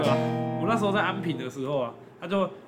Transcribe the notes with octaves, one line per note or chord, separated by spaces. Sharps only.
B2 E3 A#3 A#4 D#5 G5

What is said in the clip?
对啊，我那时候在安平的时候啊，他就